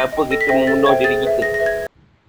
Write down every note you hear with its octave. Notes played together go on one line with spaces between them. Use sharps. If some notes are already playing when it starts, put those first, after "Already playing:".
Already playing: A#6
D#5 G5
A4 A#6
B6
C5 E5 G5 A#6
A4 A6
C5 E5 G5 G#6
G#4 A6
B4 E5
G#4 A#6
A#6
B4 E5
G#6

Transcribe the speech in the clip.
apa kita membunuh diri kita.